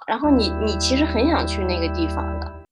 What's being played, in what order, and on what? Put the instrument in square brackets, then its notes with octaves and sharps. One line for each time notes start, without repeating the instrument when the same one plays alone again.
[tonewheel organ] D#2 G3 E4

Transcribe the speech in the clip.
然后你你其实很想去那个地方的，